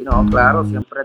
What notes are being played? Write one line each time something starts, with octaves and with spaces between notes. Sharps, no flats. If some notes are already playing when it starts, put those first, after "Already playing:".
G#2
G#2